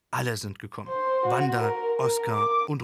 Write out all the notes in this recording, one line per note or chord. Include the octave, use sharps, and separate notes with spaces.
C5
F#4
A#4
A#4
D6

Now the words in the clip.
Alle sind gekommen. Wanda, Oskar und